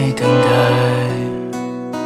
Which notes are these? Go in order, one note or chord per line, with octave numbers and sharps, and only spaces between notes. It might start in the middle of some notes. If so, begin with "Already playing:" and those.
C4 D4 B4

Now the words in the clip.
等待。